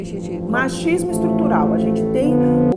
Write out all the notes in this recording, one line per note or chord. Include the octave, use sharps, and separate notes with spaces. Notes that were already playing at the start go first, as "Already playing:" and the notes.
Already playing: A1 G2 F3
A1 A2 F3 A3
F2 D3 F3 B3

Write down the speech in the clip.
a gente. Machismo estrutural. A gente tem o